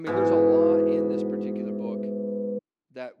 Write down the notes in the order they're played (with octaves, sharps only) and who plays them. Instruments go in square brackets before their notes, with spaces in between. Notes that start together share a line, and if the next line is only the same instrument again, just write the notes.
[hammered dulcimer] G#2 B2 E3